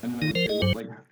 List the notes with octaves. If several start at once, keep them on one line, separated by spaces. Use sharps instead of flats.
D#3 D#4
F3 A#4 C5
G#4 D#5
G2 F#3 C5